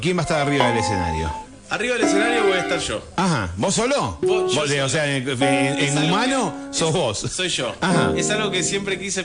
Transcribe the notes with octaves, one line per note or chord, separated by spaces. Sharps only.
C5 F5
B3 G#5 A5 B5
D4 E4 G4 F5 F#5
F#4
C#4 C#5 F#5
D#3 G3 A#3 C4 C5 F5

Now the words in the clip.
¿Quién va a estar arriba del escenario? Arriba del escenario voy a estar yo. Ajá, ¿vos solo? Vos- yo Vos, O sea, en, humano que- sos es- vos. Soy yo. Ajá. Es algo que siempre quise